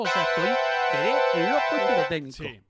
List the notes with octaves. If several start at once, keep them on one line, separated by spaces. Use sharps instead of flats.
B4 C5 E5 F#5 G5 A5